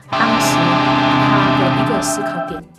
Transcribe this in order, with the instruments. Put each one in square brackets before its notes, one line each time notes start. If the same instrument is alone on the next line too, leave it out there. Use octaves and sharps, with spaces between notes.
[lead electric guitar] E2 C3 [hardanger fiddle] G#3 D4 [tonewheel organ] E5 G5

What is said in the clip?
当时他的一个思考点。